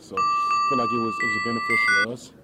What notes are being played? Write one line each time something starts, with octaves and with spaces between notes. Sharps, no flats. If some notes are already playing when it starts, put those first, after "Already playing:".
D6
D6
B6
C7
F#6